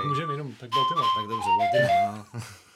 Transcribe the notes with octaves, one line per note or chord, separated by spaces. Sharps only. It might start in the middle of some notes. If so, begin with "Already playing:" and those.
Already playing: D6
C6
D6
C6
C6
G#5
A#5
F5
D5
F5